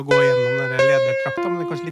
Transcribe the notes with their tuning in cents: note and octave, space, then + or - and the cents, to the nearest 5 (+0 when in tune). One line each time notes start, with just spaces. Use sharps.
B4 +15
C5 +45
F4 -10